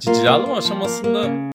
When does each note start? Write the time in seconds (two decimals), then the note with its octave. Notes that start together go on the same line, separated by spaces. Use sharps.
0.07 A#3 F4
0.27 A#3
0.46 A#3
0.65 F3
0.84 A#3
1.04 A#3
1.23 C#3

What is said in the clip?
Cilalama aşamasında